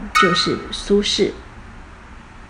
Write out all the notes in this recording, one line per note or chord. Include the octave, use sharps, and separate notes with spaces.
D#6 E6 F#6 A#6 C#7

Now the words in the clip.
就是苏轼。